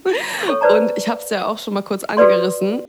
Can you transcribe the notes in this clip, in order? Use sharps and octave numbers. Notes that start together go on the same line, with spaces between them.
A4 C#5 C#6
B4 C5 D5 A5 A#5
F#4 A4 B4 D5 C6